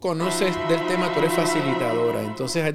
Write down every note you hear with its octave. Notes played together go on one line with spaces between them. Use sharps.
F3 D#4 F#4 E5 B5 C6